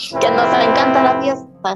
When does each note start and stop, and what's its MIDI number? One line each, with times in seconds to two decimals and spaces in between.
0.13 1.44 41
0.13 1.44 45
0.13 1.44 48
0.13 1.44 60
0.13 1.44 64
0.13 1.44 71